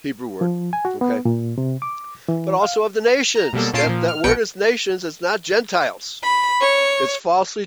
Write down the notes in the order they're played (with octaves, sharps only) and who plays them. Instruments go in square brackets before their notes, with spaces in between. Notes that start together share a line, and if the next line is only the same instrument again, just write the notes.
[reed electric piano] F3
G#5
F#4
B3
A#2
C3
D6
E3
F5
[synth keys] A#5
B2 F#3 G3 A#3 A4
A#2 C#4 F4 A5 C7 D7
A#2 F3
F6
A#1 B2 B3 B4 G5 C#7
[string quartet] B5
C#5